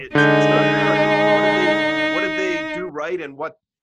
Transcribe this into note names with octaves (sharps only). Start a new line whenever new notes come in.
D3 G#3 D#4 G6